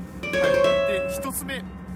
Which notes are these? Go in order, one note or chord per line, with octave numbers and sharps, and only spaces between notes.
D5
C#5
C5
C#5
E5